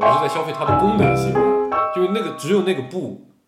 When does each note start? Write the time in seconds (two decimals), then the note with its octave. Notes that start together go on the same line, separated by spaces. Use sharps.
0.01 E5 G5 G#5 C6 C#6
0.66 B1 G#5 E6
0.99 C2 E3 F5 D7
1.35 C4 G#4
1.71 D#5 G5 C#6 E6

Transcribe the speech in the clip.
我是在消费它的功能性，啊，因为那个只有那个布